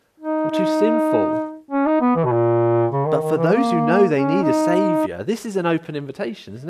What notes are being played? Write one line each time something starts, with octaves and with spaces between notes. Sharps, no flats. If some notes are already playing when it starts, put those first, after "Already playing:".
D#4
D#4
C#4
D#4
B3
E3
B2
A#2
C#3
D#3
D#3
E3
A#3
C#4
D#4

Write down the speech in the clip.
I'm too sinful. But for those who know they need a Savior, this is an open invitation, isn't